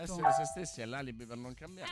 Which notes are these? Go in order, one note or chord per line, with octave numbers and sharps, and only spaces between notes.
E5 F#5 G5 A5 C#6